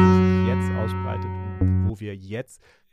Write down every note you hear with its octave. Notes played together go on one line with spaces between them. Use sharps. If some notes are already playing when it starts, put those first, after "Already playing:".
Already playing: F#2 F#3
F#2